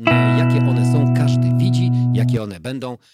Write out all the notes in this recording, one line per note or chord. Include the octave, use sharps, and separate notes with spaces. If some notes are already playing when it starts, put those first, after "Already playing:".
B2 E4